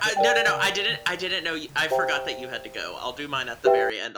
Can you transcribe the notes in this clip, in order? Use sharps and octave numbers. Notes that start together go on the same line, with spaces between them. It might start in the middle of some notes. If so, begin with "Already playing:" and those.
A#4 D5 G5
G4 C5 E5 G5 A#5
G4 B4 E5 G5